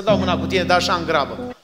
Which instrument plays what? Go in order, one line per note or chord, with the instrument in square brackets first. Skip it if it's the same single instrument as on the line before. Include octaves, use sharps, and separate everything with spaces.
[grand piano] F2 C3 G3
B3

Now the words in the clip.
dau mâna cu tine, dar așa în grabă.